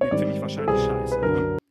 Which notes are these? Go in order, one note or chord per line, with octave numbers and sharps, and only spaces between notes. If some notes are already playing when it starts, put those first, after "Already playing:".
C#5
G#2 D#3 G3 C4 D5
A4
C2 B2 G3 C4 G#4
B4
F#2 D3 F#3 A#4